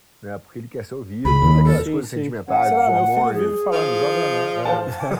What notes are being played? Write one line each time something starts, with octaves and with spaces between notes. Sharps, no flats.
C#2 B5
D#2
A4
C#4 F#5
G#4
F3
C5 F5 A5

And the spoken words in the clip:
né? Porque ele quer ser ouvido, todas aquelas Sim, coisas sim. sentimentais, Será? Meu filho vive falando, jovem é... me- é...